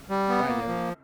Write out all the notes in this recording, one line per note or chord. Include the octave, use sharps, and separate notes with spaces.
G3
B3
A#3
F3